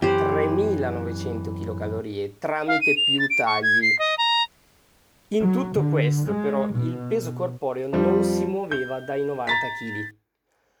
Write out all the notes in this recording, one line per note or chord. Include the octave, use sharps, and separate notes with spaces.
F#2 E3 G4 C5
F5
D#7
F7
A6
D7
C#6
G#6
C7
D#5
A#5
F#3
D3
G#3
B2
F2 F3 G3
G6
A#5 A6 B6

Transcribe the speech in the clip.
3900 kcal tramite più tagli. In tutto questo però il peso corporeo non si muoveva dai 90 kg.